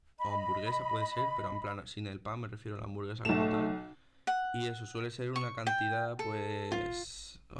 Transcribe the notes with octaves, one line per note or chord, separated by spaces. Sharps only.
D#5 B5
B1 A3 E7
F#5
C#6
G5
A4
F4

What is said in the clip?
o hamburguesa puede ser, pero en plan sin el pan, me refiero a la hamburguesa como tal. Y eso suele ser una cantidad, pues.